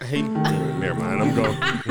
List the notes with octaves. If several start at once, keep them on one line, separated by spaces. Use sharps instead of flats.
A3
D#3
C3
C3
A3
D#3
C3
C3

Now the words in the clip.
He, uh, never mind. I'm going.